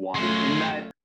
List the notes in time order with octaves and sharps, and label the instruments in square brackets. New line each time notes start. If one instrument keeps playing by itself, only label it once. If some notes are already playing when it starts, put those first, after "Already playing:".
[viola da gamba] F#2 A3 F4 [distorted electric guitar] G#3 F#4 [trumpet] C6